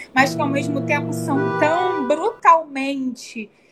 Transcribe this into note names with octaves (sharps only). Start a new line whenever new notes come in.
A#2 E3
G4 B4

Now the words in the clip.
mas que ao mesmo tempo são tão brutalmente